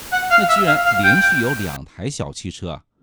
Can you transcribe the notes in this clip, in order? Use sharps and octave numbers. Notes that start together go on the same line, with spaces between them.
F#5
F5
E5
F5
F5
G5
G5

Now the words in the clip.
那居然连续有两台小汽车啊，